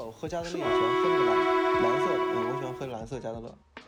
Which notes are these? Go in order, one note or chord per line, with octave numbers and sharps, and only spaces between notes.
E4 F#4